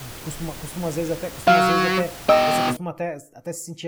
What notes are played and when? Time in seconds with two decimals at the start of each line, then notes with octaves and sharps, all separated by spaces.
1.47 F#3 F5
2.29 B2 D#5 G5 E6